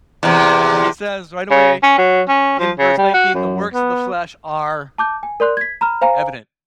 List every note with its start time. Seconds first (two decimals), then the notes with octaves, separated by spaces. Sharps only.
0.23 E2 C3
1.51 C#3
1.83 C#4
1.98 F#3
2.28 C#4
2.59 F3
2.78 C#3
2.98 G3
3.14 F#4
3.34 F#2
3.74 B3
4.98 A5 D6 G6
5.23 G#5
5.40 A#4 D5 C6 F#6
5.57 G#6 B6
5.81 A#5 B5 F6
6.01 C5 F5 G#5 A#5